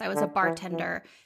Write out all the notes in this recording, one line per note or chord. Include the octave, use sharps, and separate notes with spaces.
D3
E3
E3